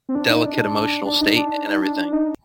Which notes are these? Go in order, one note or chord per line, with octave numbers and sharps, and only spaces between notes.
C4
D4
D#4
D4
D4
D#4
D4
D4
D#4
D4
D4
D#4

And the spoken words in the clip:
delicate emotional state and everything,